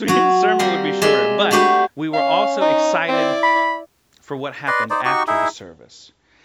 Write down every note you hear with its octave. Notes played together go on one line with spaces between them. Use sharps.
F#3 F#4
G3 A#3 C4
G#3 D5 E5
A3 D4 F#4 G4 B4
C#4 F5
D#4
C4 E4 D5
B5
B4 D5 D#5 C6
D#4 C5 D5
D#4 F#4 G4 C#6
D#4 E4 G#4 E5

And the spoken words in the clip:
we knew the sermon would be shorter. But we were also excited for what happened after the service.